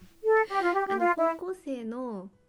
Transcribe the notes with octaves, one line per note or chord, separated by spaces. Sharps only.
A4
G4
F4
G4
G4
F4
E4